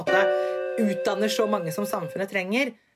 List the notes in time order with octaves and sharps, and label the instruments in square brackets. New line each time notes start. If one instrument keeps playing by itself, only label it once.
[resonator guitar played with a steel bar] F#4 D5 [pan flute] C5